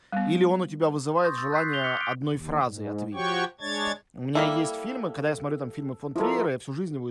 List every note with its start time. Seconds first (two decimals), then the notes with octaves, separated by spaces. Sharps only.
0.12 G3 B3
1.24 C6 C#6 D#6 G6 A6 A#6
1.38 D#6 E6 A6
1.52 F#6 G6 B6 C7
1.72 F#6 G6 F7 G7
1.84 D6 F6 F#6 B6 C#7
2.01 D#6 D7
2.31 D#2
2.66 G#2
3.14 F3 F#4 G4 C#5 G5 C#6
3.61 G#3 D4 C#5 G#6 A6
4.35 G3 A#3 E4 A4
6.16 F3 G#3 A#3 E4 A4